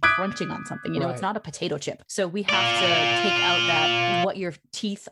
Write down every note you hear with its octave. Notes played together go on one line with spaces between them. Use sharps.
D6 D#6 F#6 G#6 B6 D7
F4 D5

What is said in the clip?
crunching on something you know right. it's not a potato chip so we have to take out that what your teeth